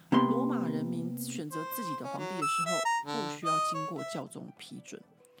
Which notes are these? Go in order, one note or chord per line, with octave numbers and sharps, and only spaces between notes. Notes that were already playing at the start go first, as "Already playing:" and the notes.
C3 A#3 B3 C6
C5
C#4
F#3
E6
E5
A#5
D3
D#5
C#5
E5